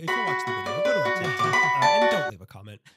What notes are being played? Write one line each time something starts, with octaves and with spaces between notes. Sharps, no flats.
F#4 B5
F#4
F#4
D5
B4
F#4
F#4 D6
F#4 D6
B5
F#4
D5 A5
F#4
F#5